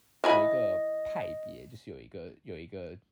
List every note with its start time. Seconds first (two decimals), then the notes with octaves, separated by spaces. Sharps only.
0.24 E3 D#5 G#5 B5